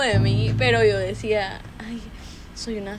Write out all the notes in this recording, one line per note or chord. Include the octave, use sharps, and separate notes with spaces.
A1 A2 C3